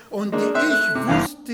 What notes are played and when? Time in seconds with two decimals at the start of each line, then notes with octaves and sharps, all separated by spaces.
0.32 G#3 A#3 D4
0.54 C4 E5 F#6
0.70 A3 F#6
0.95 C3
1.07 G1 G2 E3 F5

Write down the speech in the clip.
und ich wusste